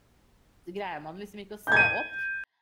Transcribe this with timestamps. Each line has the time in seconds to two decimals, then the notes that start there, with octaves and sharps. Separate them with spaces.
1.67 G6
1.72 G#6
1.77 D#7